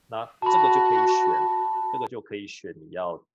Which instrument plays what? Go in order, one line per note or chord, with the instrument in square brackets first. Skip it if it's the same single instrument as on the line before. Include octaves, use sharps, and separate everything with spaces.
[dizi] F#4 [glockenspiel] A5 B5